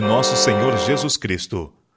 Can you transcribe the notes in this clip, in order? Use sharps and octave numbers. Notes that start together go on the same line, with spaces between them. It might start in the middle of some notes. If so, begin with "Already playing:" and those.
D#3 G3 A#3 F#4 A4 C5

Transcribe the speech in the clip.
nosso Senhor Jesus Cristo.